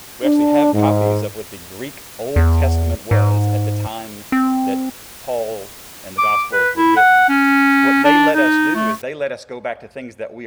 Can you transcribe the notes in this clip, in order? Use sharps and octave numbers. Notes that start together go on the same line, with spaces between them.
D4
G#2
E2
G#2
C4
D6
B4
E4
F#5
C#4
D4
D#4
A3